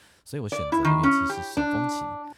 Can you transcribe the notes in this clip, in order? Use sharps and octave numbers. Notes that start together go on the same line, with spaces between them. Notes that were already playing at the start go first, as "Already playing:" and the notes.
D5
E4
D#3
C#4
G4
D4